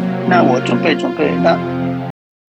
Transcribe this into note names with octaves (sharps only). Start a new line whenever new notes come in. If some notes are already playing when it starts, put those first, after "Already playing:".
Already playing: C3 F#3 A#3
F4
F2 C3 F3